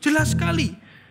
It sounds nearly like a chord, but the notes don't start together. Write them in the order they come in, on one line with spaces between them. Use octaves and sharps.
B2 F2 A3 E3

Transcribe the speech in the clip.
Jelas sekali